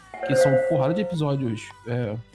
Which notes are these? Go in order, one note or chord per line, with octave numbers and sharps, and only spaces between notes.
F#5
C#5
C5
F5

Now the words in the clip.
Que são porrada de episódios, é,